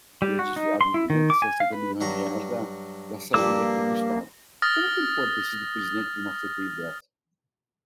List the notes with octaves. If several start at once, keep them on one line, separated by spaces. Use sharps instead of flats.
G3
F#4
D#4
C6
E4
D#3
D6
G#5
F5
B4
G2 F#3 A#5
G2 F3 G3 A#3 D6 E6
D#6 F6 A6 A#6